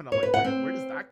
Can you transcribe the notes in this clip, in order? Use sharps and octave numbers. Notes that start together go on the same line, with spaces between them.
C#5
B4
F#5
C4